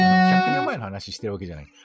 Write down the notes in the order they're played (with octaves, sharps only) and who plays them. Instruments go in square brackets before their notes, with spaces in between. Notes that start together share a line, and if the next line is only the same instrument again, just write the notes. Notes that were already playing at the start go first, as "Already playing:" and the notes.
Already playing: [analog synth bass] F#3 [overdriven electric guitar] F#4